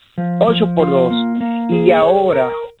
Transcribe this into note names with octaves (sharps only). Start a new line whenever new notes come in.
F3
F3
F4
A#3
A#3
G#4
C#5
A#4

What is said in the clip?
8 por 2, y ahora